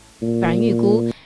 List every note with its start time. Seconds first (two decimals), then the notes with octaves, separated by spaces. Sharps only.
0.22 A#2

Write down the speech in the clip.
法人预估，